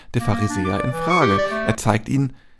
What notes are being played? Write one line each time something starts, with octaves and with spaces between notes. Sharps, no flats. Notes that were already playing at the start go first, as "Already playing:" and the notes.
A#3
A#3
D4
D6
D5
E3
C#6
G4
D5
A3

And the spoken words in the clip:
der Pharisäer in Frage. Er zeigt ihnen,